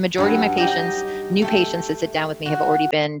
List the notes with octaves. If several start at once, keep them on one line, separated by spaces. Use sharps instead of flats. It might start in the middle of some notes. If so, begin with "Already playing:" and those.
G2 F#3
D#4 G4 D#5
A3 G5
F#4